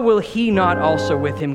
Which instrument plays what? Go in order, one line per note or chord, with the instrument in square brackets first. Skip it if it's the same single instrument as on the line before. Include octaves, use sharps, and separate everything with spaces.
[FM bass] G2 [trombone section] C4 G#4 C5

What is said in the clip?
will he not also with him